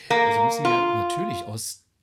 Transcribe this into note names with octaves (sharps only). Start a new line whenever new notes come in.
A#3
F4